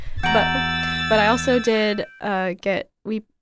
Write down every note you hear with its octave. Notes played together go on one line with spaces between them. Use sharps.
E2 F#4 A#5 E6 G6 A6 D7 F#7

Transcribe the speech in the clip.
but but I also did uh, get we